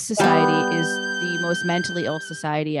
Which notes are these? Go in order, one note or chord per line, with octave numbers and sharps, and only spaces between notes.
G3 B3 G6